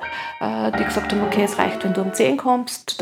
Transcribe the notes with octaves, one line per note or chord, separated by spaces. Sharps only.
A#5 G6 C#7 D7
D2 G3 F5 G5 F6 A#6
G#2 D#3 F#3 G4 G#4
A#3 G#4
A3 E4 F#4